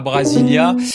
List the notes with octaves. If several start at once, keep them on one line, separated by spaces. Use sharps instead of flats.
G4
D4
B3